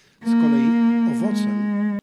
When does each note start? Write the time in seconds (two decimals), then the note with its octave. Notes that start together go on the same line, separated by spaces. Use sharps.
0.24 A#3
1.20 G#3